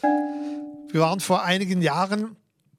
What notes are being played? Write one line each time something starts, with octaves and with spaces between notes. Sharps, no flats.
C#4 D4 D5 F#5